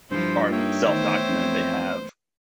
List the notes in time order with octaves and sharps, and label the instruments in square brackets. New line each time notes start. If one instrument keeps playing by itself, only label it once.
[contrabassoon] G2 [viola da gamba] F3 E4 F4 [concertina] C5
[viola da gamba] A#3 D#4 [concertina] C#5 E5 G5
[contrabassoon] D#3 [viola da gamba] E3 A3 B3 [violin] C5
[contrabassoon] F2